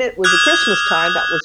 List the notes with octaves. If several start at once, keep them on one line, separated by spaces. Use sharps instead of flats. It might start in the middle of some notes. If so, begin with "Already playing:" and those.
D6 D#6 F6 F#6 G#6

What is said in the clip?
it was a Christmas card that was